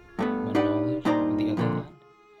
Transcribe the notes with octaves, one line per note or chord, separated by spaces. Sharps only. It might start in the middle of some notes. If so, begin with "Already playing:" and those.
G2 A3 B3
D4 D#4 G4 B4 D5 F#5
G2 A#2 D#4 C5 D5 A#5
F2 A#2 D3